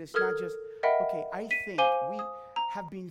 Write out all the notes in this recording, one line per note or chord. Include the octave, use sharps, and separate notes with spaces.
A4 A#4 D#6 F6 G#6
A#4 D#5 E5 F#5 G5 B5
B6 D#7
C5 F5 G#5 D6 D#7 G7
D#6
A#5